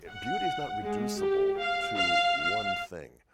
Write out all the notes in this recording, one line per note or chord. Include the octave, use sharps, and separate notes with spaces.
F#5
G#3
G4
F5
F5
F5